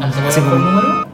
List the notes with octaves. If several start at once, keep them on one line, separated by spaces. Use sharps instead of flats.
G#3 C#4 D#4 A#4 C5 D5
A4 D#6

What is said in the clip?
Ah, ¿No se así ver por como- número?